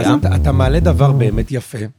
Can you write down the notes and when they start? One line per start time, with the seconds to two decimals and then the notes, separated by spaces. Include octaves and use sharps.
0.05 D4
0.23 F#2
0.39 D2
0.53 F#2
0.66 A1
0.82 E2
1.01 C#3
1.18 B2
1.33 F1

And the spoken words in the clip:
אז אתה, אתה מעלה דבר באמת יפה,